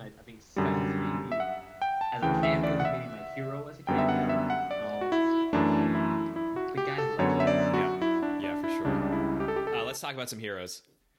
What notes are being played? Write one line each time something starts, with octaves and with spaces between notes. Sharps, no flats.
F#2 D3 G3
E5
F#5
G5
A5
D2 C#3 E3 G5
E5
D5
F#5
E5
F#2 D3 G3 B3 G5
E5
F#5
E5
F#5
D5
F#4
E4
F#2 E3 A3 D4
E4
E4
F#4
G4
A4
F#2 D3 F#3 B3 C#5
E5
D5
F#4
E4
D4
D4
E4
C#2 C#3 G3 D4
D4
E4
G4
A4
G4
A4